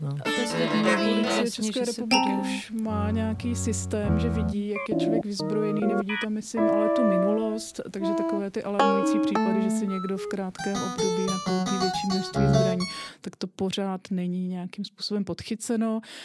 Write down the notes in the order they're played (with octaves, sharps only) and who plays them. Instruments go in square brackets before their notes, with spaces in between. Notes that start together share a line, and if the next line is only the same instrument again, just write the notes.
[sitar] D4 A4
E2 E3
D3 E3
A2 F#3 C5
E4
A2 B3
[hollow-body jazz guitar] C4 [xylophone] G5 A5 A#5
[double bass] F#2
F#2
E2
[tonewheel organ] C#5 C6 D6
E3 C#4 D4 E4 F4
D#3 A#4 D#5
G3 G#3 A#3 F4 C#5 F5
A#5 B5 D6 D#6 F#6 G#6
[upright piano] E4 E5 [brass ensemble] D5
[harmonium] E4
[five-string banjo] C#4 [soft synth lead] A#4
[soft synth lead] D#4
[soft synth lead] A3 [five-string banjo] A4
[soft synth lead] E6
G#4
[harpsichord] G5
B3
A4
D5
F#3
B3
F#4
G#5
F#4
C#2
A3
C#6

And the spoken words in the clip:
No. O té se teď mluví. Policie vlastně, České republiky bude... už má nějaký systém, že vidí, hmm. jak je člověk vyzbrojený, nevidí tam, myslím, ale tu minulost, takže takové ty alarmující případy, že si někdo v krátkém období nakoupí větší množství zbraní, tak to pořád není nějakým způsobem podchyceno.